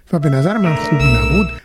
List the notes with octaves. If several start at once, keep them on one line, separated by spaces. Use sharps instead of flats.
E5
D3 A3 A#4
B1 E6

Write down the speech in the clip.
و به نظر من خوب نبود